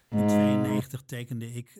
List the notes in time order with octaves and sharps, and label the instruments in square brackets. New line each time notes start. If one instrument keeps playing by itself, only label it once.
[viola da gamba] G#2